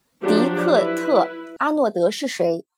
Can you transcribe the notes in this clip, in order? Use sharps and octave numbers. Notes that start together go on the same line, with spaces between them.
F3 F#3 D4 G4
E4 B4